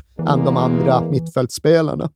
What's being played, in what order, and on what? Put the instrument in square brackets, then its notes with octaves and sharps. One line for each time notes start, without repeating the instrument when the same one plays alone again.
[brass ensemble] E2 G#3 A#3 [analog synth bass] E3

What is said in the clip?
än de andra mittfältsspelarna.